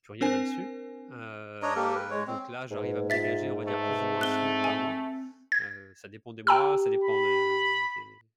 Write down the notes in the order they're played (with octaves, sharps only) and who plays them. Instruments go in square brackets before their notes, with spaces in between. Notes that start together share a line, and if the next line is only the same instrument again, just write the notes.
[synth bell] C4 D4 A#4 C5 G#5
[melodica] D4 C#5 D#5 A#5
A#3 G4 A4 A#4
B4
G#3 C#5
C4
[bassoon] G#2 [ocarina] B4
[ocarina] F4 [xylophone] E5 A6 B6
[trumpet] A3 [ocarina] B4
[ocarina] C4 [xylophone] F#6 G7
[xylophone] G#5
[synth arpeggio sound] G#6
[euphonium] G4 [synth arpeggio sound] G5 A#5 E6
[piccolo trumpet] B5